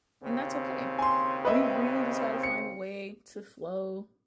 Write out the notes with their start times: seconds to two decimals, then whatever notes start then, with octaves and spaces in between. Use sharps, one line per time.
0.23 D#2 C#3 C4
0.99 G#5 C6
1.45 B4 D#5 E5
2.43 C#7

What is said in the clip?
And that's okay. We really just got to find a way to flow